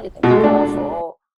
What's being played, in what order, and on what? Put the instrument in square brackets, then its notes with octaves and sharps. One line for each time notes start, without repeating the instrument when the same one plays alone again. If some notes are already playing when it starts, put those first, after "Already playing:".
[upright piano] B2
G#3
A3
D4